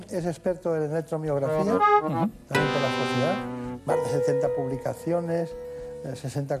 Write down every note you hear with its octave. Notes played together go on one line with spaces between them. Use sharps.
D#3
F#2
G#4
D#3
E3
B2 G3 C4 B4
A#4 B4